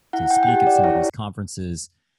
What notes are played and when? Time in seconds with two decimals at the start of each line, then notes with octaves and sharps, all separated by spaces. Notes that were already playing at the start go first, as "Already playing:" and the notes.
0.13 E4 F#5
0.30 G5
0.43 G5
0.48 G4 F#5
0.67 D5
0.77 D5
0.84 E4 C#5